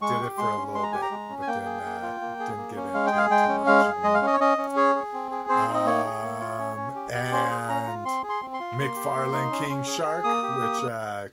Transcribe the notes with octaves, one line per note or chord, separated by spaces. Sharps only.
G#3 C#6
G4
G#3 C6
C#4
G#3 C6
A#5
G4 G#5
A#5
G#3
C#4
G#5
A#3 G5
G#4
A#3
F4
A#3
G#4
A#3
C#4
G#3 F5
G5
G#4
F5
G#3 G5
C#4
G#3 F5
G#4
G#3 D#5
F5
C#4 D#5
C#5
C#4 D#5
C#4
G#4 C#5
G#4
C4
G#4
C4 C5
D#4
D#5
A#3 C#5
G#4
A#3
F4
C#4
C#4
G4
G4
C#4 C5
G#4
C#4 A#5
F4
C4 C6
G#4
C6
C4
C6
F4
A#3
G4
A#3
D#4
C#4
C#4
G#4
G#4
A#3 D#6
G4
A#3